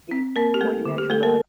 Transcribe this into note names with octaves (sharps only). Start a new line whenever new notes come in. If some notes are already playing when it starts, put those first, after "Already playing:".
C4
A#3 C4 A#4
G4
G3 A3 A4
D3
G4
G3 A3 A4
A#3 A#4